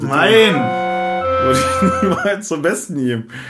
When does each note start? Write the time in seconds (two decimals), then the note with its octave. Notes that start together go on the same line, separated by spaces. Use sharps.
0.01 C#3
0.35 B4 D#6
0.53 F#3 F4 C5 F#5
1.21 F2 C5 E6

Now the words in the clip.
Das Nein! Würde ich niemals zum Besten geben.